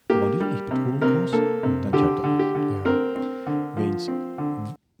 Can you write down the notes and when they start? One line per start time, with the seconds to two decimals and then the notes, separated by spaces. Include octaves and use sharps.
0.10 A#3 G4
0.40 G3
0.71 C3
1.01 C3 A#4
1.33 A#3 A4
1.63 C3
1.93 D3 G4
2.24 D3
2.39 G4
2.55 D3
2.85 C4 A#4
3.16 C4
3.47 D3
3.77 F3
4.08 C4
4.38 D3